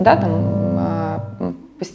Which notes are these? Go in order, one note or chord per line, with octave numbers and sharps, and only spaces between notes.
G#2 B2 G3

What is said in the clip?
да, там, а, с